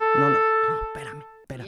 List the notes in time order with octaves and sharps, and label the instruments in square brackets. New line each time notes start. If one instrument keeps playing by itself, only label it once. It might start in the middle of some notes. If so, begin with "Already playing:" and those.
Already playing: [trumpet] A4